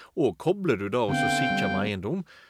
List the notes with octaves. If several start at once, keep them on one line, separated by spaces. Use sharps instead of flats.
D3 B3 C4 F5 G5
G3